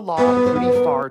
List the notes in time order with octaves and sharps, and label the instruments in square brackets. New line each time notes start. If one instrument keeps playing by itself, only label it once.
[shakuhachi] B3 [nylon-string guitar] B4
[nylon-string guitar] C5
B4
C5
B4
A#4